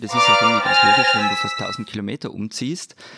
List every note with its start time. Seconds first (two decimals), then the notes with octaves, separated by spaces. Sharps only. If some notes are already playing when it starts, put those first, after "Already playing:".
0.12 B4 D5 F5 A#5 D6 F6
0.62 C5 G5 G#5 F6 A6 A#6
1.20 E6 B6